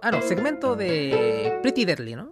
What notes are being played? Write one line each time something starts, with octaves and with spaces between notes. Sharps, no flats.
A#3 E4 C5
F4
G2
C#4
G3 A4
F#4